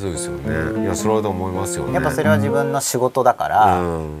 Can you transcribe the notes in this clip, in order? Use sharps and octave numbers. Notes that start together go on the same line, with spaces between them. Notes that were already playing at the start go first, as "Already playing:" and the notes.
F3
A2
A3
G#3
F3
C3
G#2
A#3